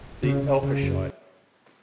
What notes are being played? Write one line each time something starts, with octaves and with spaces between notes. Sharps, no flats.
C#3
C#3
C#3
F#2